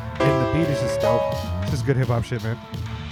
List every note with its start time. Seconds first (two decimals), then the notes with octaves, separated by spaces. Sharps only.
0.20 E4 G4 C5
0.55 C#5
1.04 D#5 G#5 B5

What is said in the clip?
And the beat is just dope. It's just good hip hop shit, man.